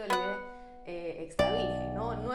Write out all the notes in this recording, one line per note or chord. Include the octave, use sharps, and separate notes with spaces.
B3 F#5
B1 D5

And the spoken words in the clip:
de oliva eh, extra virgen, ¿no? No